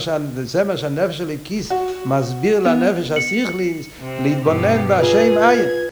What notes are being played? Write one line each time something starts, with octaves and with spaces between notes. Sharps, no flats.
F#4
B3
C#7 F#7
C3 C4
G2 B2 G4
F4 G#4 B4
G#6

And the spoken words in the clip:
שה, זה מה שהנפש שלי כיס מסביר לנפש הסיכליס להתבונן בשם עין.